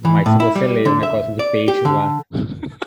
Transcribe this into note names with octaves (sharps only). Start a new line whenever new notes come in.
E3
A2
E4
G3
D3
E5
D5
G4
D3